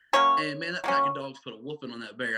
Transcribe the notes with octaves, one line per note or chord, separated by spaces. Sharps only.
F#3 A#3 C#4 C#5
F#3 A#3 C#4